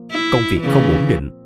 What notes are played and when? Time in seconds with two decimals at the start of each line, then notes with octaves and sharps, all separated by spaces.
0.11 E4
0.60 C#3 E3